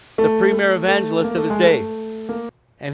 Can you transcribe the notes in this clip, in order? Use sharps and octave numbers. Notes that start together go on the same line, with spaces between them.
A3
A3
A3
A#3
A3
G#3
A3
A#3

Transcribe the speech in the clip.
the premier evangelist of his day. And